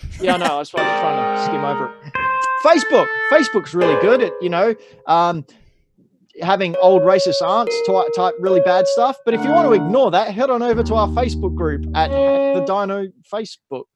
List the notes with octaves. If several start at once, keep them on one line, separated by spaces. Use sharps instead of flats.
G#3 C4 A#4 C5 D5
C5
A4
G#4 B4 C5 D5
C#5
A#4
C#5
D3 A3 A#4 F#5
D#2
C#4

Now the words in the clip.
yeah, I know. That's why I was trying to skim over it. Facebook. Facebook's really good at, you know, um, having old racist aunts ty- type really bad stuff. But if you want to ignore that, head on over to our Facebook group at Hack the Dino Facebook.